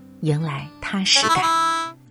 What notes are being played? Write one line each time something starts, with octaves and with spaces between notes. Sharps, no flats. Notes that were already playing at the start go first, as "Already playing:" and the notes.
C#4
A3
E4
F#4
E4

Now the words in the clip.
迎来踏实感。